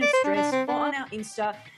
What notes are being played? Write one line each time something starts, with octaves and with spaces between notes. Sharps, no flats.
D5
C5
D4
D4
C4
D4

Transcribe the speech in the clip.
of Stress, or on our Insta,